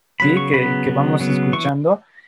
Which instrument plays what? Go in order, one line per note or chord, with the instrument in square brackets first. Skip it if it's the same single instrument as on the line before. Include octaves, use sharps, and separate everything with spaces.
[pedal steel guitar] C#3 F#3 B3 B5
C#6
C#3 F#3 B3 B5
C#3 F#3 B3
C#3 F#3 B3
E3 C#6